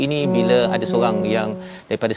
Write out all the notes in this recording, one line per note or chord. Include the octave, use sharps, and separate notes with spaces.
F#3
F#3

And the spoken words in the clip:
ini bila ada seorang yang daripada